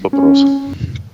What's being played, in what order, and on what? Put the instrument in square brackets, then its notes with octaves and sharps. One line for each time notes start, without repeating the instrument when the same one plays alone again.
[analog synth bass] C#4